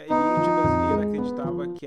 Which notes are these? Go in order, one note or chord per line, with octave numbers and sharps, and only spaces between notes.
B3 D#4
F3
F2
G#3
B3
F3